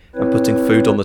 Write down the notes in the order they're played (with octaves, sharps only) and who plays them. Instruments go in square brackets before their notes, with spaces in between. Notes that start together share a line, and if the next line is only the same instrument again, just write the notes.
[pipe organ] C4 E4 B4 C#5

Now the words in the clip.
and putting food on the